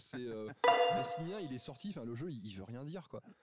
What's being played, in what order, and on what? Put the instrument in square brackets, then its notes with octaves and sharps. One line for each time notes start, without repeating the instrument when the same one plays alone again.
[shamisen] B4 F5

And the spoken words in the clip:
C'est euh, Destiny 1, il est sorti, enfin le jeu, il, il veut rien dire quoi.